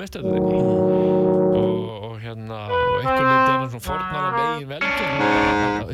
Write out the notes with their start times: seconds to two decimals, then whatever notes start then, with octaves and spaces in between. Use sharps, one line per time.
0.22 A2 D#3 F#3
2.69 B4
3.04 C4
3.86 F#3
4.31 A#3
4.82 C#4 D4
5.19 G#2